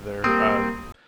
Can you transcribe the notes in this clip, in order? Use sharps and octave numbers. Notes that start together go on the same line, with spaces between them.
G3 A#3 C4 D#6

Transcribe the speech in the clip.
There, uh,